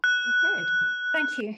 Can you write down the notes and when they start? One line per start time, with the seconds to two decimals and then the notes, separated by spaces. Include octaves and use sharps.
0.04 F#6